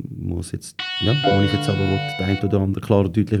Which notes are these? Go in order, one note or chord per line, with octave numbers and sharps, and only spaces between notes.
F#4
D3 B4 F5